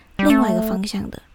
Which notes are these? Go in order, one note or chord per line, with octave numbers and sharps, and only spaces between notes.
G3
A3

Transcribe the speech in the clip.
另外一个方向的。